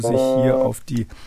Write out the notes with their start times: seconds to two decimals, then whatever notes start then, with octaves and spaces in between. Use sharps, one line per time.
0.03 A#2
0.13 C3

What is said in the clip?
sich hier auf die,